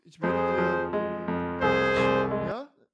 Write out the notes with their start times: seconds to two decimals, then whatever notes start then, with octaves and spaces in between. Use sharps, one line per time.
0.23 F2 G#4 C5
0.58 F3
0.93 G#3
1.28 F2
1.61 C2 G#4 C5
1.97 C2
2.31 G#3